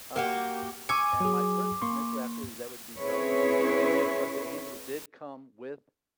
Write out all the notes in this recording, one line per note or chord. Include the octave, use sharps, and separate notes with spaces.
A#3 F#4 G4 A#4
G#5 C#6 D6 E6 C#7
F#3 G#4
A#3 C6 C#6
C4 C#4 E4 G#4 B4 C#5